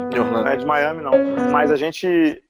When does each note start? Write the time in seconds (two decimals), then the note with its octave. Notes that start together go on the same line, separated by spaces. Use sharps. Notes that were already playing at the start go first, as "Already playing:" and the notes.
Already playing: B3
0.13 B3
1.12 C#4
1.37 B3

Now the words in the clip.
De Orlando. Não é de Miami, não. Uhum. Mas a gente.